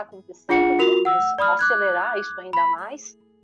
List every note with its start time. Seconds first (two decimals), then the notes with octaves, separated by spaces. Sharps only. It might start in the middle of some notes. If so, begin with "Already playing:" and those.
0.49 D4 F4 G#4 F#5 C#7
0.79 F4 F#4 A#4 F7
1.05 F#5 E6
1.38 D5 B5 D#6 F6
1.59 D6 F#6 G#6
2.53 B5 B6